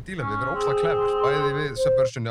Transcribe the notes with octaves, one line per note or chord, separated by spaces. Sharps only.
C#4
C4 G#4
C5